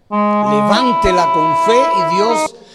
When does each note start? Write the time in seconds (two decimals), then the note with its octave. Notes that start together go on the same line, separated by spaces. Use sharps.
0.12 G#3
0.44 G#3
0.74 E4
1.06 E4
2.30 D#4